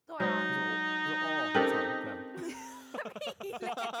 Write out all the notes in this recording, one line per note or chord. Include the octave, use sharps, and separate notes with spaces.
F#3 G#3 D#4 C5 D5
C4 C#4 G4 A4 A#4 G5